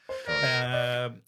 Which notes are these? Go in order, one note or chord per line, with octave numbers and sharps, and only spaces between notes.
C5
A#4 D5
D#5
D5